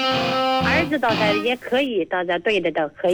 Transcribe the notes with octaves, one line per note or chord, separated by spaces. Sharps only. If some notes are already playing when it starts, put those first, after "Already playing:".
Already playing: C4
F2 C3 F3 A#3
F2 D#3 C4
A#2 F3 C4 D#4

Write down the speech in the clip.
儿子倒是也可以，倒是对的，倒可以。